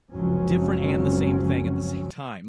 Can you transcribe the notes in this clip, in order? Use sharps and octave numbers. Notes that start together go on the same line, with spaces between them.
F#1 C#2 F3 F#3 C4 C#4